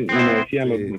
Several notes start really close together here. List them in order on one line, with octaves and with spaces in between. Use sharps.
C4 B3 E4 C5